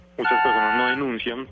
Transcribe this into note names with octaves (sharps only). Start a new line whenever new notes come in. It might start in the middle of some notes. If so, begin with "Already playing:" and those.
F#5 A5 F6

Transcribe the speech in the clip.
muchas personas no denuncian